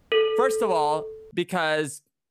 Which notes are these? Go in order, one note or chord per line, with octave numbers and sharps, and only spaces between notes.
A4